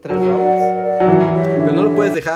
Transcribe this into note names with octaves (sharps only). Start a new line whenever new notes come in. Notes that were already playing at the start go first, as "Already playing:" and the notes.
F#3 A#4
D5 F#5
A#4
D5
F#5
F#3
E3 E4
G4 C#5 E5
D3 E4
G4 C#5 E5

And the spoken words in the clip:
tres rounds? Pero no lo puedes dejar